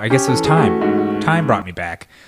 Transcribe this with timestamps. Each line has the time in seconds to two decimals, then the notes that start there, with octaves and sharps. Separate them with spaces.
0.10 C#4 G4
0.28 A4
0.34 E3
0.45 G#4
0.57 A3 G4
0.64 F#4
0.81 G#2 F#4
0.98 F#4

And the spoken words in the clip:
I guess it was time. Time brought me back.